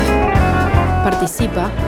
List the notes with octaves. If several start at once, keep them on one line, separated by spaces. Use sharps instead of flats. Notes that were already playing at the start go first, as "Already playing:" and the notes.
Already playing: G#3 C#4 E4
G#4
F#4
G4
F#4
F#4
G4
F4
F#4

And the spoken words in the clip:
Participa